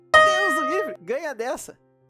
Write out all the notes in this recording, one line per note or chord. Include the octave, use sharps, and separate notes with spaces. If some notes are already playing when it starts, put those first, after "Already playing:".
D#5